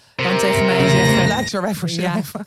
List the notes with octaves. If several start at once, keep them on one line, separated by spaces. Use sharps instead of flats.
C3 A#4
E2 A2 C#3 A#6